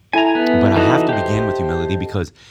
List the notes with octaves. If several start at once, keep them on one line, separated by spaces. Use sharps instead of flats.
E4 A4 G#5 A#5
B3
E3 D#4 F#4 A4 D#5 A5
G4 C5 G5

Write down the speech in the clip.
But I have to begin with humility because